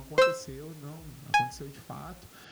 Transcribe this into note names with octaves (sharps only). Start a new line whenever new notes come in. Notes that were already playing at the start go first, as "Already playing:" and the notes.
C5 E6
G#5